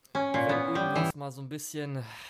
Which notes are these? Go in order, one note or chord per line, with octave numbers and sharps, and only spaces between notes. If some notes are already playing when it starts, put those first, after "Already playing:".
C#4
A#2
B3
G3
E3